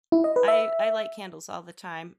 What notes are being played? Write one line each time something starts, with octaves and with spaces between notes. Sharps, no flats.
E4
D#5
B4
E5